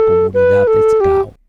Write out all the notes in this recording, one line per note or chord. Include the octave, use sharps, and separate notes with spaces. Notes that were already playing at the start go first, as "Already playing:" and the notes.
Already playing: A4
B4
A4
G4